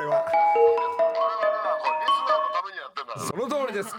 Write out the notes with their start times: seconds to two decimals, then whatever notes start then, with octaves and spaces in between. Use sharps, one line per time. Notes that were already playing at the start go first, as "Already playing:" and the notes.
Already playing: B5
0.12 E5
0.33 G#5
0.55 A#4
0.78 B5
0.99 E5
1.21 C#6
1.43 D#5
1.65 D#5
1.87 A#5
2.08 C#6
2.29 D#5